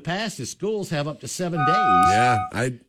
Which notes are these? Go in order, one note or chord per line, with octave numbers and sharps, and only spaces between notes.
F#5 D#6